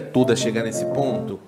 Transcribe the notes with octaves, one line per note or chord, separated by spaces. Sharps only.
D#5
C3 E5
A3 D#5
C#4 D5
F3 D#5
C3
A3